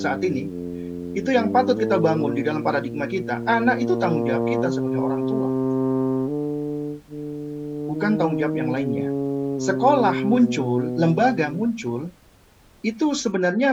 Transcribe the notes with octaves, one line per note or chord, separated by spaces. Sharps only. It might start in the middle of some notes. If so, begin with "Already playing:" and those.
Already playing: G2
F2
G2
A2
A#2
C3
D3
D3
D#3
C#3
C3
B2
C3